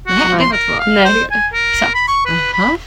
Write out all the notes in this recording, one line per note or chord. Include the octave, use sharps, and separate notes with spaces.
F#4
C6
A#4
F5
C5
G#5
A#4
B5
C#6
B4
B5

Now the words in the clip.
Nej, Nej. det var två Nej. ytterligare. Exakt. Aha.